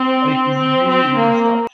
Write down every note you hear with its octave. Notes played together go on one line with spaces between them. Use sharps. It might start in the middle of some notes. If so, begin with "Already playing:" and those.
Already playing: C4
C4
C4
A#3